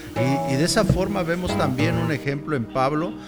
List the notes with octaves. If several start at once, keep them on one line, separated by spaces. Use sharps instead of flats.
E3 C#5
G2 G#3 E4
A#2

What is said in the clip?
Y, de esa forma vemos también un ejemplo en Pablo,